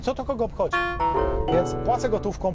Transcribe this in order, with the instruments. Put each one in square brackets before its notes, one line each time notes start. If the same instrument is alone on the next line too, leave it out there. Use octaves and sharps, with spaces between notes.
[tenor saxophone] F4 [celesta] C#6
[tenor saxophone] E3 [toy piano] A#5
[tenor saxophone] C3 [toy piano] E4 A4 C#5 [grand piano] F4 A#5 C6 [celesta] G4
[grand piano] B2 G#4 F#7 [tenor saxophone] D3 [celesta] E4 F#5 [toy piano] B4 E6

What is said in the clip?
Co to kogo obchodzi? Więc płacę gotówką.